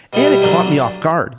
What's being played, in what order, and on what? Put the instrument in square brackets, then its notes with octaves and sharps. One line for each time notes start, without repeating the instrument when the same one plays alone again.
[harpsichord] B2 G3 B3 E4
D3 F#3 A#3 D4